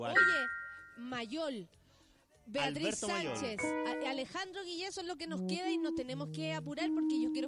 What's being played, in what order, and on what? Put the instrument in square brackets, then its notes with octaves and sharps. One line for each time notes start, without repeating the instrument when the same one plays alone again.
[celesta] F6 G6 A#6 B6
[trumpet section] G3 G#4
[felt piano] D#4 C#7 [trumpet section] B4
[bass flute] F#3
E4
D#3
D#4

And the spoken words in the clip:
Oye, Mayol, Beatriz Alberto. Sánchez, Alejandro Guillén son lo que nos queda y nos tenemos que apurar porque yo quiero